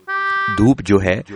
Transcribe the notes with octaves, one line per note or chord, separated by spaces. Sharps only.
G4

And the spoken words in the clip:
धूप जो है